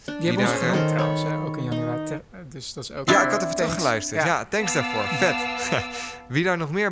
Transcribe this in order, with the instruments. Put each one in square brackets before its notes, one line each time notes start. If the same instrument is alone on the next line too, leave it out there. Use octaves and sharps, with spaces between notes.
[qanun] D4
C#4 G#4 C5
D#3 A4 A#4 C5
C#5 B5
D#4
[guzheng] C4 D4 E4
[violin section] B3 F5 A5 D6 E6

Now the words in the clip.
Die hebben ons daar, eh, genoemd trouwens, hè? ook in januari. Dus dat is ook... Ja, eh, ik had even thanks. teruggeluisterd. Ja. thanks daarvoor. Vet. Wie daar nog meer